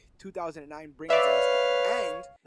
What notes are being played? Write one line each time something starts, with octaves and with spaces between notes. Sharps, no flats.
B4 C#5 D5 E5 F5